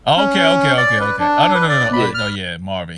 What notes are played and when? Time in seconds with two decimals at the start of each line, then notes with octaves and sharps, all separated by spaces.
0.17 C#4
0.37 C#4
0.77 D5
1.00 B4
1.19 D4
1.55 B4
1.69 D5
1.93 B5
2.14 F6